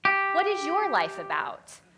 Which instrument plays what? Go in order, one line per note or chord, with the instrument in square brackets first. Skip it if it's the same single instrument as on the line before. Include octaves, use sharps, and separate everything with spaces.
[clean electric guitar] G4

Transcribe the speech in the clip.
What is your life about?